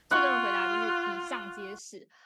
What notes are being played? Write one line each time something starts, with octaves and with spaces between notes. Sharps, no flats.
F4 F#5 C#6